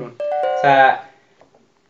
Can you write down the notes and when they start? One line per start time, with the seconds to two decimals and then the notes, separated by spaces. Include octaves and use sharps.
0.20 D5
0.32 F#5
0.43 C5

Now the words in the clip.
O sea,